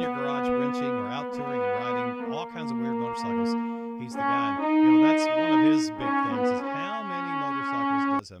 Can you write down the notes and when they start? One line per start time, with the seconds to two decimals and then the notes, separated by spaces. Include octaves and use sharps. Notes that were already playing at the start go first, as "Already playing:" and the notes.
Already playing: B3
1.33 B3
2.27 A#3
4.14 C#4
4.60 D#4
6.01 C#4
6.32 B3
6.63 C#4